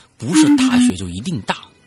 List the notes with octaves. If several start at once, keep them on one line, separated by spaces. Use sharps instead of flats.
D#4
D4
C4
B3